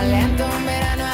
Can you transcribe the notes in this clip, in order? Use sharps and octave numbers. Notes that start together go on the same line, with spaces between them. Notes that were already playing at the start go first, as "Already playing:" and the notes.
Already playing: F#2 C#3 B3